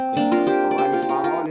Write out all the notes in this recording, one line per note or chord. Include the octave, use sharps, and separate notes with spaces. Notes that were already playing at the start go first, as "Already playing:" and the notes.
Already playing: C4
A#3 D4
F4 A#4
G4 C5
D5
G4 C5
F4 A#4
G4
F4 A#4
F4 A#4